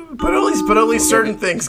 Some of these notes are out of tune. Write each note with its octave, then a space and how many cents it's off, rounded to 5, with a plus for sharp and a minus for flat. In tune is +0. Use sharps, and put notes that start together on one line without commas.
D#4 -30 F#4 -5 A5 -5